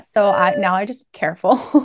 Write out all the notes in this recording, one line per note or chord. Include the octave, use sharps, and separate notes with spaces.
D5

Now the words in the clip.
So I now I just careful